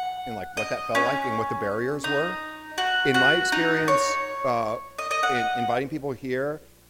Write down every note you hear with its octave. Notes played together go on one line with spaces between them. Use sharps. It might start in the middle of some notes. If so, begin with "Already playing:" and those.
Already playing: F#5
D#5
C#4
D#4
F#4
F#4
D#4
C#5
D#5
D#5
F#5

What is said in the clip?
and like what that felt like and what the barriers were. In my experience, uh, in inviting people here